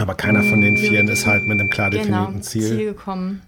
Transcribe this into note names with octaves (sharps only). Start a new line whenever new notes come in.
B2 G#3 D7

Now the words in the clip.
Aber keiner von den Vieren ist halt mit einem klar definierten genau, Ziel, Ziel, gekommen.